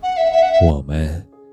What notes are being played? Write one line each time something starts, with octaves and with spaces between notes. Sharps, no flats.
F#5
E5
E5
F#5
E5